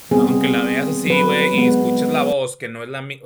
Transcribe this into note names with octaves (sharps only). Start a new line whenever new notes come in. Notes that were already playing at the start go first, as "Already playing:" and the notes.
G3 B3 C4 G#4
F#3 B4
G#3 B3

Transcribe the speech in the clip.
No, aunque la veas así, güey, y escuches la voz, que no es la misma,